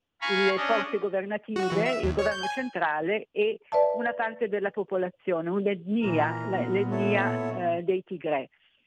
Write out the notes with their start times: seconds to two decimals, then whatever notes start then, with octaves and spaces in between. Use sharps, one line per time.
0.22 F5 G#5 A#5 B5 C#6
0.57 C#4 D4 D#5
1.56 F#4
1.72 E3
1.86 E5
2.03 D#2
2.19 C#5
2.32 G6
2.43 G#5
3.72 B4 D5 E5 A5
6.02 A#2 E3 A#4
6.52 A#2 B3
6.91 E4 A4 C#5